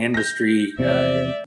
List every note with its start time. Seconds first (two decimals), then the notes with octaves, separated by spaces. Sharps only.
0.14 G6 A#6
0.79 E2 C3 F3 C5 D5 E5